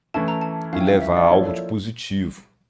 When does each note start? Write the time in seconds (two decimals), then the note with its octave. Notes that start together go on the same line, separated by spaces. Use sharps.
0.14 E3 A3 C#4 E4 A5
0.28 A#5
0.41 A5
0.73 F3 C#4 E4 F5
0.80 G5
0.88 F5
1.02 E5
1.17 D5
1.31 F3 A#3 E4 C#5
1.45 A4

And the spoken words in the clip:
e levar algo de positivo,